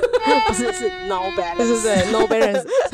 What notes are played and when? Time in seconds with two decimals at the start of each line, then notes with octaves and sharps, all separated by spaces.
0.21 A4
0.54 F#4
1.20 F4
1.54 F4
1.86 F#4